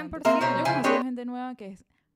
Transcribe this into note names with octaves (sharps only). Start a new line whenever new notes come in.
A#3 C4 A#4 E5
B2 C5 C#5 A#5
C#3 E4 C5 G#5
C4 D4 G4 G#4 B4 C#5